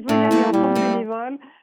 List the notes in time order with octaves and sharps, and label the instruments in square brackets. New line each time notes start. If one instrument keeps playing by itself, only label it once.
[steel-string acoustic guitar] A2 [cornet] A3
[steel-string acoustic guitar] G3 A#3 E4
[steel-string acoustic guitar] A#2 [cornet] G3
[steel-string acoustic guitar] A3 C4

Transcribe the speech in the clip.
veut y aller en tant que bénévole,